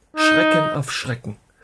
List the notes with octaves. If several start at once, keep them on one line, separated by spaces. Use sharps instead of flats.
D#4